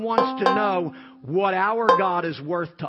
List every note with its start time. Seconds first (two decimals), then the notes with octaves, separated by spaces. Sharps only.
0.18 C4
0.46 C4
1.89 C5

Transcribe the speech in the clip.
wants to know what our God is worth to